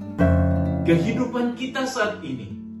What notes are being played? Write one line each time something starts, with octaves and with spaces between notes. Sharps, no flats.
F2 C#3 C5 E5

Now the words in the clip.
Kehidupan kita saat ini